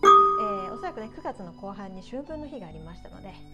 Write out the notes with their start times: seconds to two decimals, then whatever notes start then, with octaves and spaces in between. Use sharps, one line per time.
0.03 G4 D6 D#6